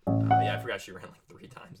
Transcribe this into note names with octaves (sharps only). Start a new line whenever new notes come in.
A1
F#5